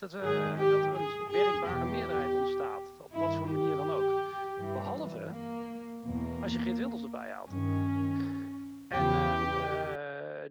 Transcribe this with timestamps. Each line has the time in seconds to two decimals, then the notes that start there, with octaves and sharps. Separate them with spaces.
0.22 G#2 D#3 G#4
0.58 G4
0.95 G#4
1.31 G#4
1.67 E2 B2 G4
3.12 G2 D#3 E4
3.49 G4
4.57 G2 E3
5.30 A#3
6.02 E2 B2 A#3
7.48 G2 D#3 C#4
8.93 E2 C#3 E3 G4